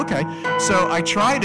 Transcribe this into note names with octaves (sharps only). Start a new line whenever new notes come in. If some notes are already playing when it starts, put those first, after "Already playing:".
Already playing: G#2 E3
A2 E3 B4
A2 E3